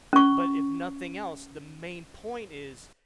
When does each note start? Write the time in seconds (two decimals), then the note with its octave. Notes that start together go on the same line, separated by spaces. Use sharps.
0.13 C#4 C#6